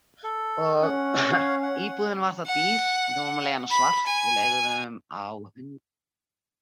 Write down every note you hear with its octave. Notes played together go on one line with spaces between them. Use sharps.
A4
C#4 F#5
C#5 F5 F#5
F#5
F#5
B5
G#5